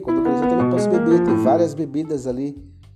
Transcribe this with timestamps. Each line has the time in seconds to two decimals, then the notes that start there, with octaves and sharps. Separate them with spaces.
0.08 E4
0.25 B3
0.42 B3
0.60 B2
0.77 G#3
0.94 A#3
1.11 F3
1.28 A2
1.45 A2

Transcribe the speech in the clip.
Quando eu crescer eu também posso beber. Tem várias bebidas ali,